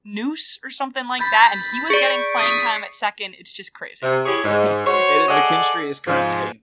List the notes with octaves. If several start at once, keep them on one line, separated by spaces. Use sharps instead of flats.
B5 G6 A6 B6
G#4 D5 C#6 A6 C#7 D7
D#6 B6 C7 D#7
C3
E4 G4 G#4 C#5
G#2
F#4 C5 C#5
G#4 A4 D5 D#5 F#5
G#2 F3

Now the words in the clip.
Neuse or something like that, and he was getting playing time at second. It's just crazy. and McKinstry is currently hitting